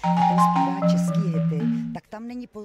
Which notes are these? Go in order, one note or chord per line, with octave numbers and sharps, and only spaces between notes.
F3 G5 A#5
G#5
G5 A#5
F3
G#5 C6
C#4 G5 A#5
F3
E3
E3
A#3